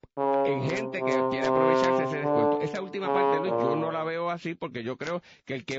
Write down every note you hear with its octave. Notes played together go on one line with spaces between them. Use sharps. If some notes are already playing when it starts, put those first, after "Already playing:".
C#3
C3
C3
C3
D3
C#3
A#2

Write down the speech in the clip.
en gente que quiere aprovecharse ese descuento. Esa última parte, Luis, yo no la veo así porque yo creo que el que